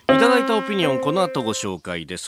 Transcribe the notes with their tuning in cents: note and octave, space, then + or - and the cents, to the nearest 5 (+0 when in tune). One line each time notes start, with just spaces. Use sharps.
C4 +35
C4 +0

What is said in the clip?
いただいたオピニオン、この後ご紹介です。